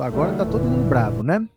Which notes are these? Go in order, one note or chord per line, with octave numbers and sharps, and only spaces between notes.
C#2 D#3 F#3 G3 A3
F1 A#2 D3 E3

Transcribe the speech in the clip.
Agora tá todo mundo brabo, né?